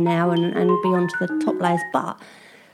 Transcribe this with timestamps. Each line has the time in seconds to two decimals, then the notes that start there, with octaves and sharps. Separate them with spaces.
0.06 A#5
0.25 F#4
0.37 G7
0.56 G#4
0.69 C6
0.84 A#5
0.96 A6
1.14 F#6
1.29 D#4
1.47 F#4
1.64 G#5
1.77 A#6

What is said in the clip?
now and, and be onto the top layers, but